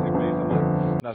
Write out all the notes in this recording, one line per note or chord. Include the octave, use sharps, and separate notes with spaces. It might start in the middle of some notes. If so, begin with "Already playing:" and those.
Already playing: G1 F2 D3 F3
G1
F2 D3 F3